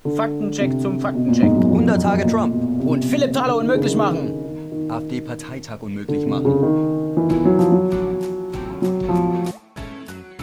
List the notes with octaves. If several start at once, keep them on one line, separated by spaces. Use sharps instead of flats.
D3
C3
B2
A#2
G#2
F#2
F2
F#2
F#2
A#2
B2
C3
D3
D3
D#3
C#3
D#3
D#3
D#3
D3
C3
C#3
D#3
E3
E3
F#3
F3
F#3
F#3
F3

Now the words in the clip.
Faktencheck zum Faktencheck. 100 Tage Trump. Und Philipp Thaler unmöglich machen. AfD-Parteitag unmöglich machen.